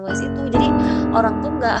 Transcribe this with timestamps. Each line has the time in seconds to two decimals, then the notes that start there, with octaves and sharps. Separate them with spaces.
0.08 F#1 F#6
0.54 E1 G#2 B3 D4 A5